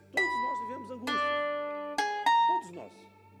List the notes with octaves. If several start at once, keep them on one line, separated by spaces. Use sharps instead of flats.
B5
D4
G#4
A#5